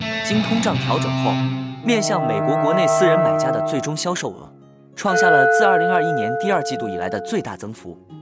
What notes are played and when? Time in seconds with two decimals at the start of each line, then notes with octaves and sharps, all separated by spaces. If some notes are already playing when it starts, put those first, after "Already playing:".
0.01 A3
0.32 B1 C#4
0.74 C3
1.83 D#3 E5
5.08 A4 F5 F#6